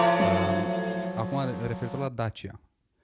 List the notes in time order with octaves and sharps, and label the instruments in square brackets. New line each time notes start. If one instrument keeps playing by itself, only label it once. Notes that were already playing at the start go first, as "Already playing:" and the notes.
Already playing: [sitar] A2 [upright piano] F3
[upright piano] F#3
F3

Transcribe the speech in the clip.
Uh, acum, referitor la Dacia.